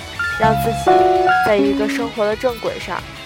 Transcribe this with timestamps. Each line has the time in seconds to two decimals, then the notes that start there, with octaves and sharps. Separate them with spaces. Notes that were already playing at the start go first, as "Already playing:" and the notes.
0.19 F6 A6
0.43 C#2 F5
0.87 F4 F#4 D5 E5 F#5
1.27 F#5 F6 G#6
1.59 C#4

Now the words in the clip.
让自己在一个生活的正轨上，